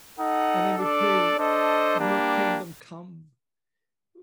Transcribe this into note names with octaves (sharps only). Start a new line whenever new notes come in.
D#4 A4 D#5 F#5
D4 A4 D5
D4 A4 C5 D#5
G3 A#3 D4 G4